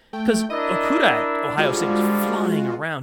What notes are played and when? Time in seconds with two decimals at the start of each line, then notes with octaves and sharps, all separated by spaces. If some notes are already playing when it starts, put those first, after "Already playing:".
0.13 A3 G5
0.50 D4 E4 A#4 D#5
1.57 D3 F3 G3 G#3 F4 F#4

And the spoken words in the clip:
Because Okudah at Ohio State was flying around.